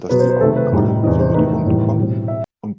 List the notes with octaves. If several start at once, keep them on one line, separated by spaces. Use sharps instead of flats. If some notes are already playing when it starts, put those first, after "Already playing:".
B2 F#3 B3 B4
C5
C5
C3 D#3 A3 A4
B4
A2 G3 D#4
E2 C3 E3 D#5
C5
D#3 A3 D#4 B4
A2 E3 G3
B2 G3 C4
E5